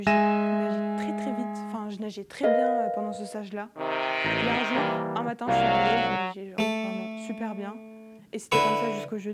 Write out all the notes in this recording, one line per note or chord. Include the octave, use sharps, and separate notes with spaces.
G#3 E5 G#5 A#6 D#7 E7
A#4 B4 D#5 F5
C3 D#3
A1 A#5
E3 G3 A#3
C2 F#3 A#3 F5
A3 A4
D3 E4 B4 E5 C#6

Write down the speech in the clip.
j'ai nagé très très vite. Enfin, je nageais très bien pendant ce stage-là. Il y a un jour, un matin, je suis arrivée, je nageais genre vraiment super bien. Et c'était comme ça jusqu'au jeu,